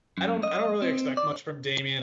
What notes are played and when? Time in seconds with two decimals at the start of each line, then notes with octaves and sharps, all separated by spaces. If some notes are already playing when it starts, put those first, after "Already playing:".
0.18 F#2
0.43 D#5
0.82 C4
1.17 D5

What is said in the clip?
I don't I don't really expect much from Damien.